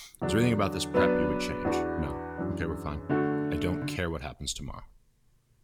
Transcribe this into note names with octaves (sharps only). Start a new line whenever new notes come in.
E2 D3 F#3 D4
F#3 B3 D4 B4
E2 E3 D4 F#4 B4
F#2 E3 D4
D3 A3 F#4 A4
D3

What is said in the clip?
Is there anything about this prep you would change? No. Okay, we're fine. I don't care what happens tomorrow